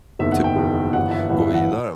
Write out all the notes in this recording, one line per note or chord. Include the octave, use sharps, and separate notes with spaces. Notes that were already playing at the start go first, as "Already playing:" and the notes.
F#1 E2 D#3 E5
F#5
G5
F#1 E2 D#3
G1 G2 E3 F#5
E5
G1 G2 E3 F#5
E5
F#5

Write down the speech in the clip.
typ gå vidare.